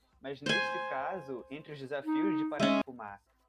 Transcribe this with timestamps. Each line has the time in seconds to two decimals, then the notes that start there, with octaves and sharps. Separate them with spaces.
0.46 C5 G#5
2.05 D#4
2.60 G#3 C#4 E5